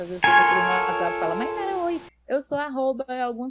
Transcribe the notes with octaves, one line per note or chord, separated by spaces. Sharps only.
F4 A4 A#4 C#5 G#5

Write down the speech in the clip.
Às vezes as pessoas chegam no WhatsApp e falam, Mainara, oi, eu sou arroba alguma